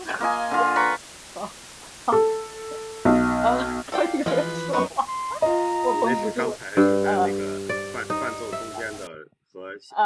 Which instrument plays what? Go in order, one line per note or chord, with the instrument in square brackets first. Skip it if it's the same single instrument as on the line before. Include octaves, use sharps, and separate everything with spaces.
[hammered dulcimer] A#3 F4 D#5 G#5
D3 F4
B4 A#5 B5 C#6
[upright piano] A4
B1
[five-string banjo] A4 D5 G5 [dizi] F5
[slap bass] E3 F3 [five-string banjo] G#3 F4 F5 [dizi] B4
[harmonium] F#2 B4 [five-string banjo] F#3 B3 D#4 [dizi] C#6
[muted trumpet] C6
[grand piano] F4 D#5 [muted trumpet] A#5
[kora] G2
D5
D#4
E5